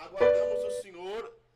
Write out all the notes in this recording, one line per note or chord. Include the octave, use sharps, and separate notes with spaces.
B4 D5